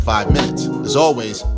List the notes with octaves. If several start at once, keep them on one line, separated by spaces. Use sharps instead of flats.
A#4
C3 D#3 F#3 A4
C3 D#3 F#3
C#3 G#4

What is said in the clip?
five minutes. As always,